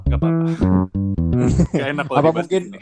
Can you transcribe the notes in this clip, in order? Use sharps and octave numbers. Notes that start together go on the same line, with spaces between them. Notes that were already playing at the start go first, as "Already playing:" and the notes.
C#2
E3
F#2
G2
E2
B2
C2